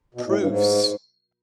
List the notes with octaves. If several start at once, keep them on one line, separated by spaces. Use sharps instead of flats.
B2
A2
G2
G#2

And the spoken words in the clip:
proofs.